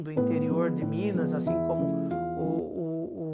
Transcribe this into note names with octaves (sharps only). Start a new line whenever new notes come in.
A2 B3 B4
F3 G#3 B3
A2
F3 G#3 B3
E2 E4 E5
C#3 F3 A3 C#4
E2 F4 F5
F3 A3 C#4